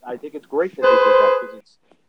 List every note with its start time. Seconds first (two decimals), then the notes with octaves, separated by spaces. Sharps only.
0.83 G#4 B4 C5